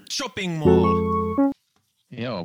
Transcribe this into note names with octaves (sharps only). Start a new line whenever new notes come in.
F2 G#3 F#4 A4
C#6
C#4